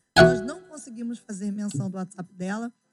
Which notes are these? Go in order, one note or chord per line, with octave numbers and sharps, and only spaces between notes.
F#4 E5 F#5 G#5